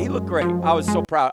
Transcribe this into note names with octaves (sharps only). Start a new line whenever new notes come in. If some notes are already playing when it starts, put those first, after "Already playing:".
Already playing: F#2 G#3
F3
G#3